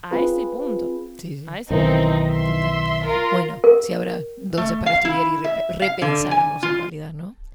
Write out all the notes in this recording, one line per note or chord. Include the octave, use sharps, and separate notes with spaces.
C4 F4 G#4 B4
B1 D#3 E3 C4 D#4
E5 C6
F4 A#4
A#4
A3
F5
E4
E5
F5
D3
G#5
F4